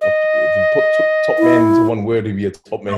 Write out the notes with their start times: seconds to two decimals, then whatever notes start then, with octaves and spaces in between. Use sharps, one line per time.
0.01 D#5
1.39 E4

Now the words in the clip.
if you put t- top man into one word, he'd be a top man.